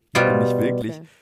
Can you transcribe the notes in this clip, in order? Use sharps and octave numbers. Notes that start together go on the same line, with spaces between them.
B2 G3 F4